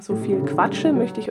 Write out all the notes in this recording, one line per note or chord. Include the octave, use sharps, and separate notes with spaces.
A2
C3
C#3
D3
D#3
G3
G3
G3
F#3